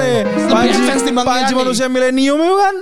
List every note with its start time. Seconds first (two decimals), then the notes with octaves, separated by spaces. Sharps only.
0.14 C5
0.25 G#3 B4
0.36 D#4
0.44 A#3 E4
0.54 F4
0.62 F#4
0.70 C#4 G4
0.93 C4 A#4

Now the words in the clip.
nih. Lebih Panji advance timbang Panji manusia milenium itu kan.